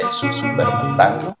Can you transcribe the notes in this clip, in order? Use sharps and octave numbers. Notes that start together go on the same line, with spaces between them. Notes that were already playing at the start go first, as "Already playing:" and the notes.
A#3
A#2 C#4
A#2 C#4
C#3
G#2 A#3
A#2
C#3
D#3